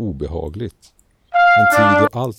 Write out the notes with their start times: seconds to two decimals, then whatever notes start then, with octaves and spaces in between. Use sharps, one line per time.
1.34 F5
1.71 D4